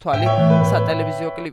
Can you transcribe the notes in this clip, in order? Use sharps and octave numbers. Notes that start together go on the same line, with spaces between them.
A2 E5 G5
C#5 E5
E3 A3
B4
A2 B4